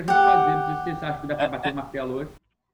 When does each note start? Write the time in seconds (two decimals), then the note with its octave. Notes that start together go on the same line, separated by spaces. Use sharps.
0.08 G4 F#5